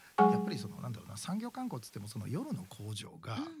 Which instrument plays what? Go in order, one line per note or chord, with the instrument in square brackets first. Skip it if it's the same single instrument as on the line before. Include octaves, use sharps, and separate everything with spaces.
[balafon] F#3 G#3 G#4 F#5 G#5 C#6